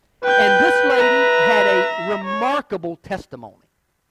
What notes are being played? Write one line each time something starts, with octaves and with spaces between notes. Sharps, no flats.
B4 G5 G6
E5 A#5
C#5